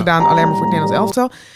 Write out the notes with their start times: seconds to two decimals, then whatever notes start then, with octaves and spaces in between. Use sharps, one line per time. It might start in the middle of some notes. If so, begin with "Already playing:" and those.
0.20 G3 A#5
0.41 A2
0.63 A2
0.84 G3